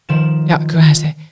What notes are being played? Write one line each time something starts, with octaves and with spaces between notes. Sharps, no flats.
D#3 F3 E7